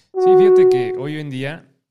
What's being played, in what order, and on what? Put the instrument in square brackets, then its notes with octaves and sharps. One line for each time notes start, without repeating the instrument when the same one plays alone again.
[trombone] F#4